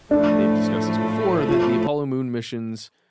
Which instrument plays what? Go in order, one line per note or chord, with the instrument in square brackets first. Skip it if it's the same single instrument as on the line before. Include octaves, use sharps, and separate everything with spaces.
[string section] A2 F3 A3 [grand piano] D4
[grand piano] F4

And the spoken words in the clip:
they've discussed this before, that the Apollo moon missions